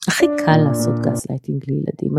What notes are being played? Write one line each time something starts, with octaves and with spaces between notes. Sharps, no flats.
D4
A#2
A#2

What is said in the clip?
הכי קל לעשות גז לייטינג לילדים.